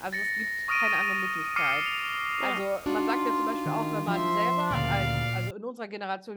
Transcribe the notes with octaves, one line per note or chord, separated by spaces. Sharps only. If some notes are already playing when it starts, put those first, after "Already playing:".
A6 A#6 C#7
C#6 D#6 F6 A#6 D7 D#7
D6 D#6 F6 C7 C#7 D#7
F7
D4 D#4 F4 F#4
D#3
F3 E5 C6
D2 A#2 C#3 D5 F5